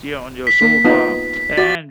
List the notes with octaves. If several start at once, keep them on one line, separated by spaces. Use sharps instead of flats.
B6
A#3
B3 D#4 F4
F#4 D5 A6